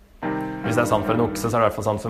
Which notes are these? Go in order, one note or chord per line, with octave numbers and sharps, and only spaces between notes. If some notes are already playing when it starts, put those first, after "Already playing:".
C3 D#3 G3 C4
G2 D#3 G3
G2 D#3 G3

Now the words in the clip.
Hvis det er sant for en okse, så er det i hvert fall sant for